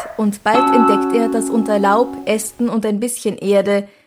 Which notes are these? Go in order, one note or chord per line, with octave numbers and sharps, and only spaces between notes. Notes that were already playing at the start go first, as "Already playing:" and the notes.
C#4 F#4 A5 E6